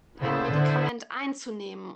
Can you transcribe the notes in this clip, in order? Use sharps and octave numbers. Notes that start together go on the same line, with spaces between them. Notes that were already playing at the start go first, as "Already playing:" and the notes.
C#3 B3 E4 A4 C5
D3